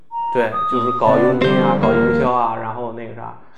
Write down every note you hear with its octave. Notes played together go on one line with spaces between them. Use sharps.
A#5
D#6
C#3 B3 C4 D5
D3 F3 G3 C4 G4 C5
D#2 A#3 A#4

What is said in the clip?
对，就是搞佣金啊，搞营销啊，然后那个啥，